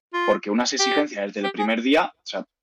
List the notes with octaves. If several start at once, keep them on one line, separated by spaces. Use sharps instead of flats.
F4
G4
G4
G#4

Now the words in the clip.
porque unas exigencias desde el primer día, o sea,